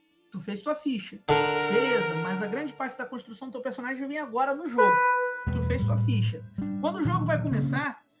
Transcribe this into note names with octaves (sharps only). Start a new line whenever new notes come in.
D3 A#4
B4
E2 B2 G3 A3
A2 G3
G3 D4
A#2 D#3 E3 F#3
C#3 A#3 C4 C#4